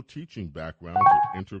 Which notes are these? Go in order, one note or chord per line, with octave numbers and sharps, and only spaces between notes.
F#5
C#6
G5
G#5